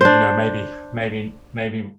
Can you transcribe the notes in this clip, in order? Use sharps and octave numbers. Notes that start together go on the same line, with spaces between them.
D4 C5